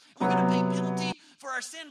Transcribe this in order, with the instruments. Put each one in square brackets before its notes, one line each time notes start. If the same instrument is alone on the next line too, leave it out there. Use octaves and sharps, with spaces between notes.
[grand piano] C3 F#3 B3